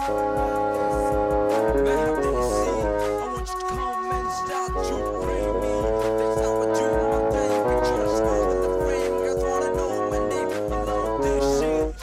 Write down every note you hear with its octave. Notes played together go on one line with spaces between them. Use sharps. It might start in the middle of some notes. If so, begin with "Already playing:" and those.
Already playing: C#4
G#2
A2 D#4
C#3
D#4
D#3
C#3 F#4
B2 F#4
G#2 F#4
F#2 E4
A2
G#2 D#4
G#4
F#4
F#4
F#2 G#4
E4
G#2 F#4
F#4
F#2 E4
G#2
F#2
G#2
A2
A2
A2
D#4
C#4
G#2 C#4
G#2
B2 D#4
B2
G#2 E4
A2
G#2 F#4
F#2
E4
D#4
E4
E4
F#4
D#4
E4
G#2 F#4
G#2 F#4
F#2 D#4
G#2
G#2 F#4
G#2 F#4
A2 E4
C#3 D#4
C#4
C#3
B3
D#3
F#3